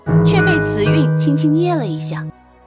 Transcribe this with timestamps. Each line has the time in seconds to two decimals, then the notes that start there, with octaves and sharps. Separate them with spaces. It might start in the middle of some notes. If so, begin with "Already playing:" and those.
0.06 G#1 E3 G#3
0.38 D6 F#6 A#6 C7 D7 D#7
0.86 D#3 B4 D6 G6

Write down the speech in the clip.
却被紫韵轻轻捏了一下，